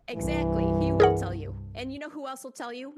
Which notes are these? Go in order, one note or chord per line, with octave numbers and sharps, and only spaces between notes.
C2 G2 E3
G#4 A#4 F#5